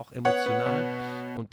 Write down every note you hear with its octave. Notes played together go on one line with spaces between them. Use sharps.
B3 C#5 F#5
B3
B2